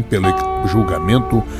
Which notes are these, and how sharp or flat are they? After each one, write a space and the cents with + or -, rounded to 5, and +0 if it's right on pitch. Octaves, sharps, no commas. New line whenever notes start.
F#4 +40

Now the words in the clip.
pelo julgamento